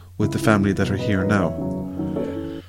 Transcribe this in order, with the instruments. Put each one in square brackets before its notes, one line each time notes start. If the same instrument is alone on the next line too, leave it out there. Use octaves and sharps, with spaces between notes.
[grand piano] C#2 E4
C#3 E3
E2
B2 F#3
F#2 B4 D#5
D#3 F#3 B4 D#5
E2 C#5 E5
C#3 F#3
F#2
D#3 F#3
F#2 A4 C#5
E3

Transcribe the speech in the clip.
with the family that are here now. Yeah